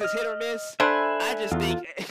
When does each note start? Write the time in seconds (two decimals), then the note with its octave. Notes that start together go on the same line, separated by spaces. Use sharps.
0.01 D#5 F6
0.80 D4 A4 C5 E5 G#5 B5 F#6
1.52 E2 F4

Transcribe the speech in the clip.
is hit or miss. I just think